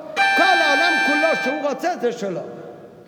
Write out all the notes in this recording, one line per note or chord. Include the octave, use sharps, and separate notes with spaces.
G5 A5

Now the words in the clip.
כל העולם כולו שהוא רוצה זה שלו.